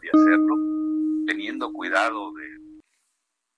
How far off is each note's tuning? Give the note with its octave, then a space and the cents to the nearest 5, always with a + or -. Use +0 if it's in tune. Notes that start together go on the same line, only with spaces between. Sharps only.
D#4 -5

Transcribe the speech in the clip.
de hacerlo teniendo cuidado de,